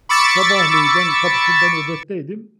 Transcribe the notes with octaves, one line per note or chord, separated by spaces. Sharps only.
B5 C#6 D6 E6 A6 C#7